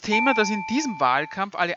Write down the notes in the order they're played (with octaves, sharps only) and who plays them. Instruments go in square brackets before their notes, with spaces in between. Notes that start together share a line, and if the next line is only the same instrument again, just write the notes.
[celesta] A5 D7